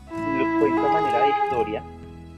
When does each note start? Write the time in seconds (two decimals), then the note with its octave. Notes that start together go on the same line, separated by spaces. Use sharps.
0.12 E4
0.77 G#4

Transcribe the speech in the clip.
lo cuento a manera de historia